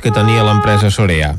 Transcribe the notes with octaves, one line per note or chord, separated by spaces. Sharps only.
G#4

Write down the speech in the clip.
que tenia l'empresa Sorea.